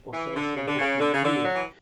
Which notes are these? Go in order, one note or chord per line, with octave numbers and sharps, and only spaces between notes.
E3
D3
C#3
D3
C#3
D3
C#3
D3
F#3
E3